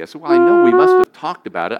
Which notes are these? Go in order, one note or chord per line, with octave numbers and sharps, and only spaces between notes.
F4
F#4